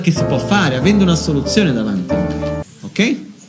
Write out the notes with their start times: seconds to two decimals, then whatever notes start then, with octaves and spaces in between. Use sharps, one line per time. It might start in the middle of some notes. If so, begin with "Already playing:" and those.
0.16 C2 A#2 F3 A3 C4 D#5
0.81 D#2 D3 A3 C4
1.45 C3 G3 C4 D5
2.09 D#2 D#3 A3 D4 D5
2.42 D5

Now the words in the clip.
che si può fare, avendo una soluzione davanti a noi. Ok?